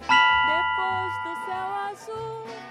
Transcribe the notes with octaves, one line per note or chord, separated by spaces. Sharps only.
A5 B5 F6 B6 F7 F#7